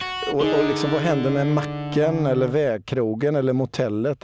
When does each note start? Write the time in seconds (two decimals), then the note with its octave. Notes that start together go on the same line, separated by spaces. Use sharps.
0.01 F#4
0.41 D3 D#4 G#4